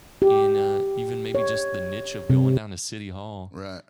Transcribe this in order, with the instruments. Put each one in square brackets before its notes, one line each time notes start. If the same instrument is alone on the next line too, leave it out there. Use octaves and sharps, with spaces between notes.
[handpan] G4
C#5
C3